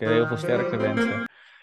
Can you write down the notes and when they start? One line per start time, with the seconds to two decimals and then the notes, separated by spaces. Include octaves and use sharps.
0.06 D#3
0.43 F3
0.53 G3
0.63 F3
0.80 C4
0.97 A#3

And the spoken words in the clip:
heel veel sterkte wensen.